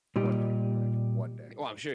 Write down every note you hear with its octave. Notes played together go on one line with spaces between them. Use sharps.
A#2 G3 D#4 G4